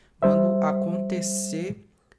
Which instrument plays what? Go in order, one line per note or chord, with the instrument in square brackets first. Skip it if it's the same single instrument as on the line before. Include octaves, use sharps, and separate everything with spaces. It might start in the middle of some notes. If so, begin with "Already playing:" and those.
[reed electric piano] G3 C5 E5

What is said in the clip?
quando acontecer